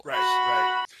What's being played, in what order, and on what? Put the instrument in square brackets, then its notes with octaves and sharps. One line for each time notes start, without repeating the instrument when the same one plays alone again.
[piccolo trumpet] F#4 [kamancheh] B5